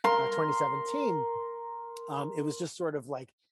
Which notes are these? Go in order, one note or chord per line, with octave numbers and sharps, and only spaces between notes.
A#4 C6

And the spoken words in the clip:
uh, 2017 um it was just sort of like